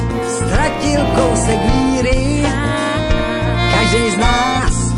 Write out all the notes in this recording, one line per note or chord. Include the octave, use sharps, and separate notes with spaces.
F#4 A#4
C2 F#2 A#2 D#4 C#5 F5
G2 G#3 C4 E4 G4
A#1 D#3 G5 A5
D#4
F4
D5 F#5